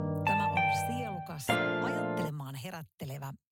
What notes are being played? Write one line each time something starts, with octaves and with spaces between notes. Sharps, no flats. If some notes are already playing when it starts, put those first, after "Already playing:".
Already playing: G2 D#3 A#3
A5
G5
A#2 F3 A3 D4 F4 F5